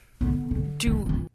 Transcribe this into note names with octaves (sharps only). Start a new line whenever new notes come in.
D3 B3
D3
D#3
E3 F4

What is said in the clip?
Do